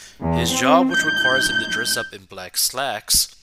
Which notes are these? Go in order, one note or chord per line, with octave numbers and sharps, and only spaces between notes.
E2
C4
G6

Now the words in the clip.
His job, which requires him to dress up in black slacks,